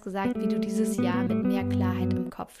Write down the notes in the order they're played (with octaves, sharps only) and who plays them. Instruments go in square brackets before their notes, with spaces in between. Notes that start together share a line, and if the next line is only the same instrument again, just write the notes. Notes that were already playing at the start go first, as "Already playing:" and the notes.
[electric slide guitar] B3
G3 A3
G3
A2 B3
B3
G3 A3
B3
G2
F#3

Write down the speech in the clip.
gesagt, wie du dieses Jahr mit mehr Klarheit im Kopf